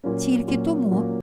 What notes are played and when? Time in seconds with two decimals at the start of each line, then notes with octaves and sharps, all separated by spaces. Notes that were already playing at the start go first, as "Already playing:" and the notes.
0.04 A#2 F#3 A#3 C#4
0.47 A#2 F#3 A#3 C#4
0.91 A#2 F#3 A#3 C#4